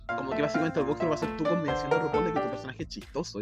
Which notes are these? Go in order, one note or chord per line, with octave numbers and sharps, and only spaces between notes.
A#2 F5
A3 E5
E5
C4 F5
A#2
A#2 E5
A3
D4 D5
D3 C5
D3 A#4
A3 A4
D4 G4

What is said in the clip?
Como que básicamente el walkthrough va a ser tú convenciendo a RuPaul de que tu personaje es chistoso.